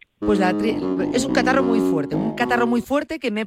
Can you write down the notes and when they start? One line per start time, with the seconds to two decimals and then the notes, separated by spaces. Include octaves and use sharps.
0.22 G#2
0.68 G1
0.82 F#2
0.99 G1
1.13 C3
1.28 B1
1.59 F#2
2.12 G#1
2.41 B2